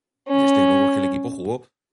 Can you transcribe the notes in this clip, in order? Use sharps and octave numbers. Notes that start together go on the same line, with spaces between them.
C#4